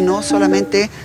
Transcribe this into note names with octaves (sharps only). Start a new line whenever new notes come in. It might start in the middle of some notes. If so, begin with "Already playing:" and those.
Already playing: D4
D5
D4
B4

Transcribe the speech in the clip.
no solamente